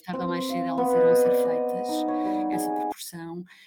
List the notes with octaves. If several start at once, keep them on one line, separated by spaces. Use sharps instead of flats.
C4
F5
B3
D#5
D5
D#5
D#4
C#5
G3
G#4